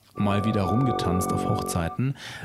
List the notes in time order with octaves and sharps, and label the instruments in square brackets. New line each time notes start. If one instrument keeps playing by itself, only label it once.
[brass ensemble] F#1 [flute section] F#5 D6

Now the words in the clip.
mal wieder rumgetanzt auf Hochzeiten.